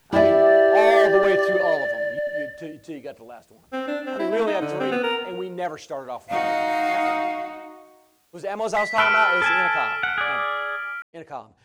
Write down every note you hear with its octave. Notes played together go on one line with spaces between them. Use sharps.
E4 G4 D5 E5
C4
D4
C4
E4
A3
D#4
D3
C4
B3
A#4
D#4 F#4 F5
B6
G4 A4 B4 E6 F6 D7
A4 G#5 A5
F#5
G#4 D5